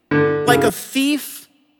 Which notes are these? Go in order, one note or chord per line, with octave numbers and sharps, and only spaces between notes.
D3
C#3